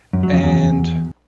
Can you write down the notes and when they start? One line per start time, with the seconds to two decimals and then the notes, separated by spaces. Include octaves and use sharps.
0.13 F#2
0.23 F#3
0.33 F2
0.43 E2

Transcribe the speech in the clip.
and